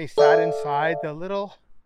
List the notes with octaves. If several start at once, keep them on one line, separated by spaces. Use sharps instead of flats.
A4 D5 E5 F5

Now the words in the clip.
he sat inside the little